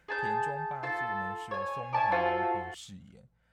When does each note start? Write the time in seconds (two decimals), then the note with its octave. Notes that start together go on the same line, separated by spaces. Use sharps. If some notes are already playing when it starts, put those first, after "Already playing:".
0.08 G#4 A5 G6
0.83 F4 A4 A5
1.51 C#5 G#5
1.93 E5 G#5 A5 D6
2.12 F4 F#4 A4 C5